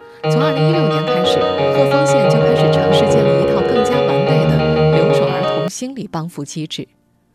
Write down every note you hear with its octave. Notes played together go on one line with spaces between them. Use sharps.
D#3
D#4
D#3
D#3
D#4
B3
F#2
D#4
C#3
C#3
C#4
C#3
D#3
F#2
D#3
F#2
C#3
C#2
C#3
C#2
F#2
B3
C#3
C#3
D#3
D#2
D#3
D#3
C#3
C#3
F#3
D#4